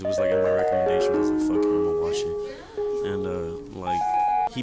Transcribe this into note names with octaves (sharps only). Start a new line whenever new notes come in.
D#5
C#5
A#4
D#5
F#5
C#5
G#4
F#4
D#4
D#4
G#4
G#4
G#5
F#5
G#5
F#5